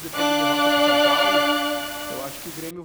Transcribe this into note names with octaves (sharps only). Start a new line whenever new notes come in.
D4 D5 F5 D6 F#6